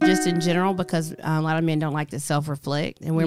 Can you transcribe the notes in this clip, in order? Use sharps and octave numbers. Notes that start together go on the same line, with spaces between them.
D#4 F#4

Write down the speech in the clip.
just in general, because a lot of men don't like to self reflect, and we're